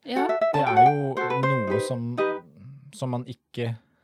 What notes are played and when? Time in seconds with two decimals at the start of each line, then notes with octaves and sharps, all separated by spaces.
0.16 F#4 A4 F#5
0.29 E5
0.41 E5
0.54 A5
0.67 F#4 A4 G5
0.77 F#5
0.86 G5
1.17 F#4 A4 C5
1.30 B4
1.43 C5
1.67 D#4 G4 B4
2.17 D#4 G4 B4 D#5